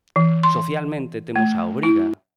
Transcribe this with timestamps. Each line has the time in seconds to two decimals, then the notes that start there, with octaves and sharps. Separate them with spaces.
0.16 E3
0.43 C6
1.36 A3
1.83 E4